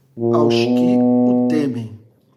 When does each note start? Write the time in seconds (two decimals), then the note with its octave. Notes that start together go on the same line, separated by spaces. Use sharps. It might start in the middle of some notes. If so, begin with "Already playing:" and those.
0.18 A#2
0.64 B2